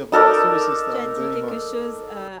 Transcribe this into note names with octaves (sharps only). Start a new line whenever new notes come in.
D#4 A4 A#4 D5